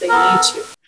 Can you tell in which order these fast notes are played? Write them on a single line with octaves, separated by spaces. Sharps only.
A#4 B3 A4